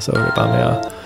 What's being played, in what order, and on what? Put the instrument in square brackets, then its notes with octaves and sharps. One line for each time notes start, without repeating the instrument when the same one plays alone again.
[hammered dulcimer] F4 A#4 G5 [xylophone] F6
[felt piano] E4 A4 E5 [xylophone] C#5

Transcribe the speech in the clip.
Så var det bare med at